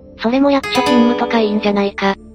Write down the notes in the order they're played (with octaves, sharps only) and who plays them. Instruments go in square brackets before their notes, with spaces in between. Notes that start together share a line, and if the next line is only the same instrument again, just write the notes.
[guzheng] G#4
B3
D4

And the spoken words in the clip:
それも役所勤務とかいいんじゃないか。